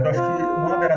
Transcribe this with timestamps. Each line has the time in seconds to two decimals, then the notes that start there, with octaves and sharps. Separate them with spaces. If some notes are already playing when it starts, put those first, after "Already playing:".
Already playing: C4
0.16 F4
0.38 F4
0.69 F4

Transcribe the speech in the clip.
que eu acho que não haverá